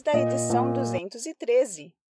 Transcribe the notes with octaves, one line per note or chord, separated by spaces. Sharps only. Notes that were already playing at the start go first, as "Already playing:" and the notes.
A#2 D#5
A#2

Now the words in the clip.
da edição 213.